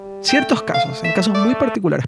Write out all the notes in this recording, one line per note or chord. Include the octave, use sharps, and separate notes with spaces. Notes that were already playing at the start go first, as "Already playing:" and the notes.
Already playing: G3
A3 G5
A3 F5
E5
D5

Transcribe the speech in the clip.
Ciertos casos, en casos muy particulares.